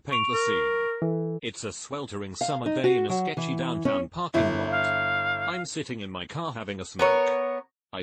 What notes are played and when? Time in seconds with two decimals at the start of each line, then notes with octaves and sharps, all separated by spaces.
0.11 C#6 D7 F7
0.34 A#4
1.02 E3 A4
2.41 F5
2.66 D#4
2.84 F#4
3.09 F#3
3.37 E3
3.85 C#4
4.34 G1 E4
4.71 F5
6.99 B3 A#4 C#5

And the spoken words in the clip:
paint the scene. It's a sweltering summer day in a sketchy downtown parking lot. I'm sitting in my car having a smoke. I